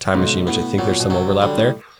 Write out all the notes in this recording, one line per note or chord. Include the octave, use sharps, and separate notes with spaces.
B1 G#2
A2 B3
A#2 F#3
B2
C3 F#3
D3 G3
A2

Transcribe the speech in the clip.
Time Machine, which I think there's some overlap there.